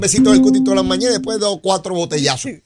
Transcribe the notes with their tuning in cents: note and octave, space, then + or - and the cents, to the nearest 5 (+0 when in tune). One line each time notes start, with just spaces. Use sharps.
C4 +0